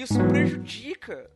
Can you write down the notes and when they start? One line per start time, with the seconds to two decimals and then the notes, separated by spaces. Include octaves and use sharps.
0.11 G#2
0.15 B3
0.19 F#3
0.24 E3